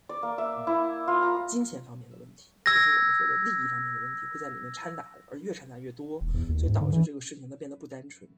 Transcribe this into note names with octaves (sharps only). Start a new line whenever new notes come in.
D5
A#3
E5
E4
F4
A#5
E6 G#6 A#6
E1
E2
D#2
G#2
D3
E3